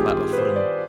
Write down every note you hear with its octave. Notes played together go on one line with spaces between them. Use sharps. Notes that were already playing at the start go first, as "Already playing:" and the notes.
Already playing: G2 D#3 B3 F4 G4 G#4
B4
C5
D5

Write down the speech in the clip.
Wat voor een,